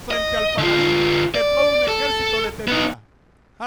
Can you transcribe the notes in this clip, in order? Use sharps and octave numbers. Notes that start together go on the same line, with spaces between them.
D#5
D3 F4
D5
A4
B3 D#4